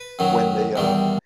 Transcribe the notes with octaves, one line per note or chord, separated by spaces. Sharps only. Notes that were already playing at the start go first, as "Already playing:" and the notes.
Already playing: B4
F#2 D#3 F#3
E2 D#3 G3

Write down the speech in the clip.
when they uh